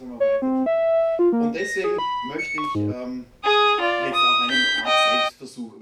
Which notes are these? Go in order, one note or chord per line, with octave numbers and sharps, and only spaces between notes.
C#5
C4
E5
F4
A#3
A#6
G#4
B5
C#7
C#6
G#2
G#4 D#6
F4 D5
D#6
G6 B6
D#5 G5